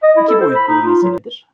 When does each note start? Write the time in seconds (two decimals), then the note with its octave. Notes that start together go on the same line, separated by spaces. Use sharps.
0.03 D#5
0.16 E4
0.28 A4
0.41 C5
0.55 B5
0.68 D#4
0.84 F4
1.02 F#3